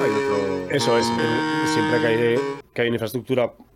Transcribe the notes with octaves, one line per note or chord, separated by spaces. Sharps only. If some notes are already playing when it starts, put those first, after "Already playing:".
Already playing: C#3
A#2
D#3
C#3